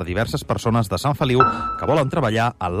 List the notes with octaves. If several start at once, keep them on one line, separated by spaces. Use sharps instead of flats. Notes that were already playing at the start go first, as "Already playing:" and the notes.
E6